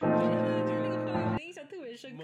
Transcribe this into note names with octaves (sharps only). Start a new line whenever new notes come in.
A#2 F3 A3 C4 D#4
A2 F3